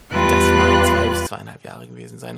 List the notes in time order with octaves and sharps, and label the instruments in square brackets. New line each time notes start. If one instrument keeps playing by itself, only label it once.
[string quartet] E2 G3 F4 G4 B4 F#6